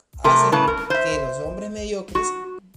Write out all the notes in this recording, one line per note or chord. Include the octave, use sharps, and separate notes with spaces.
C3 A3 A#4
A2 C#3 B4 A5
A#4
C5 E5
F#4